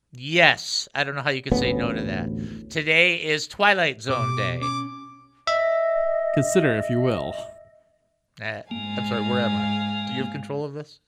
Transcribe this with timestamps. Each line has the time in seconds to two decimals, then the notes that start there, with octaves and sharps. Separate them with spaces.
1.51 A1 D2 B3 C#4
4.09 B2 G4 D6
4.62 C#4 D6
5.47 D#5 E5
8.71 G#2 A#3 F5 G#5